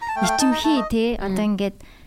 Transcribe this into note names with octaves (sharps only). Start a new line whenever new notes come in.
A#5
A5
A3 G5
F5
G5
D#4 A5
A#5
A3 A5
D#5